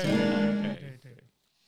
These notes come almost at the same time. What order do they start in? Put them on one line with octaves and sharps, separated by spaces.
G3 D#4 G#3 A#3 D4